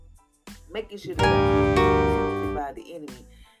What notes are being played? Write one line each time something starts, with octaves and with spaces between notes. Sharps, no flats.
D1 A1 D2 G2 G3 G4 A#4 G#5
F#4 A#4